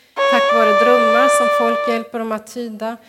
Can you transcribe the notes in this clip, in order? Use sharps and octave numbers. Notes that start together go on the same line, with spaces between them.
C#5
D5